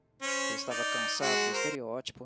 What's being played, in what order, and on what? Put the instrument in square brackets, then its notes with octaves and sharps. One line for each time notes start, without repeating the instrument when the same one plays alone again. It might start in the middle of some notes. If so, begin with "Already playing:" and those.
[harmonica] C#4 C5
D#4 D5
G#3 F#4
A#4 C5